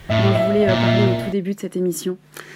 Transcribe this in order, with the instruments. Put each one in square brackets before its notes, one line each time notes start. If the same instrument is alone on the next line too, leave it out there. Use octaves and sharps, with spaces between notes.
[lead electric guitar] A2 [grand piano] E5
[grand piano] E5
E5
[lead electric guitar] A#2
[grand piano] E5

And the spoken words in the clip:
dont je voulais euh, parler au tout début de cette émission.